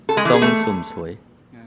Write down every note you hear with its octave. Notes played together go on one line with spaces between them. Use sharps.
A4
G#3
E3
G#4
A3